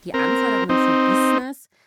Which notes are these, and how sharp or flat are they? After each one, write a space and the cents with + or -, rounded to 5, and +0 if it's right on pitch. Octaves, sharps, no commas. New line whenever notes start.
C4 +0 A#4 +0
C4 +0 D#4 +0